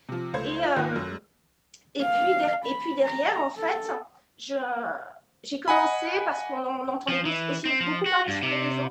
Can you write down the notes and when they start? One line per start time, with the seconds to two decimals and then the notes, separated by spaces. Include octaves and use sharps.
0.09 C3 F3
0.34 C#2 A3 C5 G#6
0.63 F4
0.76 G#1 D#3 A#3 F4 F#6 A#6
0.96 F#2
2.01 F5
2.65 B5
3.04 A#5
3.58 A4
5.68 D#5 F#5 G#5 B5
7.08 F3
7.25 E3
7.65 C4
7.80 F3
8.06 F#4
8.28 G2
8.42 C3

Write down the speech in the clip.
Et, et, puis, et puis derrière, en fait, j'ai commencé parce qu'on entendait aussi beaucoup parler sur les réseaux.